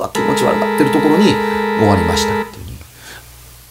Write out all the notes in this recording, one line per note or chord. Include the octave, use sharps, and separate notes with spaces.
G#3 A4 A#4 B5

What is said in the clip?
わ気持ち悪がってるところに終わりましたっていう。ね